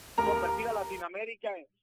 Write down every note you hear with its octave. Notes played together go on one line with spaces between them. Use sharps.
D#2 A#4 A#5